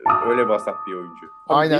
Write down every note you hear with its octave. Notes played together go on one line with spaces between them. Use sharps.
A5 D6 D#6